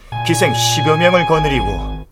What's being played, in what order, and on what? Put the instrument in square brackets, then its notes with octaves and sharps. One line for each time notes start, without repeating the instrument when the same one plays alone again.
[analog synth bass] A#2 [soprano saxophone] G#5
[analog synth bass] G#1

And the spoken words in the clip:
기생 10여 명을 거느리고